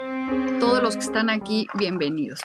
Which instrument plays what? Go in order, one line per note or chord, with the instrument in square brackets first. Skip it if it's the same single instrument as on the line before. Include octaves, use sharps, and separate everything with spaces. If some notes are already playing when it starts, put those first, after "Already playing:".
Already playing: [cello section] C4
[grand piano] C#4 G#4
G#3
C#4 G#4
G3